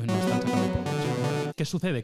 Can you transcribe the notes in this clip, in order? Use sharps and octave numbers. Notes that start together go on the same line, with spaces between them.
F#3
B3
B3
F#3
D3
B2
D3